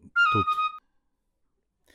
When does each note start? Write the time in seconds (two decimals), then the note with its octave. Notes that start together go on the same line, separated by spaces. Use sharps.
0.16 F6
0.26 D#6
0.47 D#6
0.57 D#6